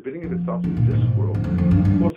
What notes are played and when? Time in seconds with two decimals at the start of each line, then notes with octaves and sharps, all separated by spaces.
0.23 F3
0.64 E3
0.77 A#2
0.91 G#2
1.34 E2
1.44 F2
1.58 F2
1.71 G2
1.85 G2